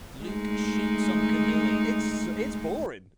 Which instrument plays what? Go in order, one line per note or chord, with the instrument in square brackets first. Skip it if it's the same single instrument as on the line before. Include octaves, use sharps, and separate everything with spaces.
[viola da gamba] G#3 A3 D#4